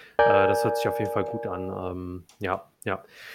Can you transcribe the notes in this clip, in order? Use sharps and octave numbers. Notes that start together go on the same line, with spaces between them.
A#4 D5 G#5 G6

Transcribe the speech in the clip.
Äh, das hört sich auf jeden Fall gut an. Ähm, ja, ja.